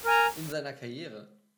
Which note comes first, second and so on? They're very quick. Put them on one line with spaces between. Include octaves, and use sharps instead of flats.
A#4 G#5 A#5